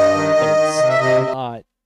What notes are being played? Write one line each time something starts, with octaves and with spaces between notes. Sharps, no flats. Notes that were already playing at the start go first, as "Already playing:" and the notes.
Already playing: G2 D#5
D#3
D#3
D#3
C3
E5
C3 D#5